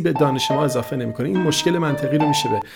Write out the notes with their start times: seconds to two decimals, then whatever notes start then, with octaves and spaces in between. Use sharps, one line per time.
0.15 A5
0.50 D#5
1.35 D#4
1.89 D5
2.20 A5